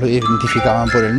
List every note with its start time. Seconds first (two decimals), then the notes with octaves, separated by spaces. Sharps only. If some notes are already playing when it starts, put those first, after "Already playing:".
0.22 D6 E6
0.46 E6 F#6 A#6 C7 C#7 F7
0.58 C5 G5
0.87 E6 F6 G#6 A6 C7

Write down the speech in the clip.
lo identificaban por el